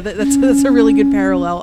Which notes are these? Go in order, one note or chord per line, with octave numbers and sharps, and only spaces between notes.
C#4